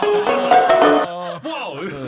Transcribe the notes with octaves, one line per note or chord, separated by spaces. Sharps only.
G#4
B3 C#5
C5 F5 F#5
F#4 E5
D4 A4 D#5